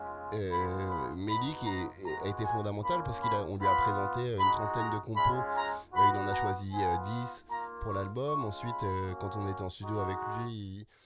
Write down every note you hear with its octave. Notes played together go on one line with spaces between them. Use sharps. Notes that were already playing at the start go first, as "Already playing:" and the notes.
Already playing: G#3 C#4 F4
G#3 B3 F4 B5
B5
B3 D#4 F#4 B5
A#5
G#3 B3 F#4 A#5
G#5
A#3 C#4 F4 B5
B5
B3 F4 B5
G#3 D#4 F#4 B5
A#5
G#3 C#4 F4 B5
A#5
B3 F#4 B5
A#5
B3 F4 G#5
A#3 F4 A#5
C#6
G#3 C#4 F4 C#6
B5
A#3 C#4 F#4
G#3 D#4 F#4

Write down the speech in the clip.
est- est- a été fondamental parce qu'on lui a présenté une trentaine de compos, il en a choisi euh, 10 pour l'album. Ensuite, euh, quand on était en studio avec lui,